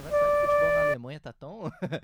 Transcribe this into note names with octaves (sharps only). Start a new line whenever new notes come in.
D5
D5